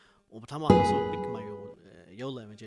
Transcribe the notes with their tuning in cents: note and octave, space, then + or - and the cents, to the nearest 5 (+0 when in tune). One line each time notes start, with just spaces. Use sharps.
G#4 +0 B4 +0